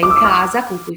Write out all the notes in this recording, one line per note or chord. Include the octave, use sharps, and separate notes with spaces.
D6
E6
D6
F6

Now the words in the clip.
in casa con cui